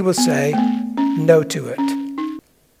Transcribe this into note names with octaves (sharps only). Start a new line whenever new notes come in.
B3
A3
B3
C#4
C#4
D#4